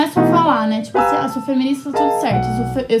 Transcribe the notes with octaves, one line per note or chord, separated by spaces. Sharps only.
B2 E3 A3 B3 D#4
D5
G4 B4 F5 G#5 A#5 E6
A5
G#4 A#4 D#5 F5 A5
B1 F#5